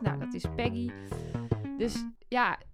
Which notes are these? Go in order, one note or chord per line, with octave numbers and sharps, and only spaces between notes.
C#3
B3
D#2
F#2
G2
D#1
A#2
G#2
C#4
D2
A#3